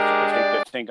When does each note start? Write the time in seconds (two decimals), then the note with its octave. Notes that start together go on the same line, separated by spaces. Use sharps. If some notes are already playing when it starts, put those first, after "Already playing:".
Already playing: G#3 D4 G4 A#4
0.31 D5